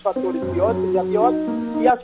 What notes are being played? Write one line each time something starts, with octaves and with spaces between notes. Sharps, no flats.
C4
F#2
F#3
F#3
D#4
A#3
D#4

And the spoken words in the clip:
fatores bióticos e abióticos e as